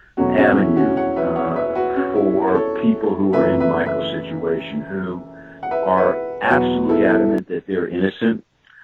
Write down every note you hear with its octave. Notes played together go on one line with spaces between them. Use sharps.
E2 B2 F#3 A3 C#4 F#4
C#4 F#4
C#4
E4
C#4 F#4
C#5 F#5
B4 E5
C#5 F#5
B4 E5
F#4 B4
C#4 F#4
E4
A4 C#5
F#1 F#2 E3 A3 B4 E5
B4 E5
B4 E5
F#5
B4 E5
B4 E5
C#5
E2 B2 F#3 F#4 B4
E4 A4
E4 A4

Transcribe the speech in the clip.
avenue uh, for people who are in Michael's situation who are absolutely adamant that they're innocent,